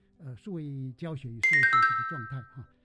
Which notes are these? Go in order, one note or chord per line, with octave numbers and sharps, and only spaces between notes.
C7
A#6
G6
E6
G6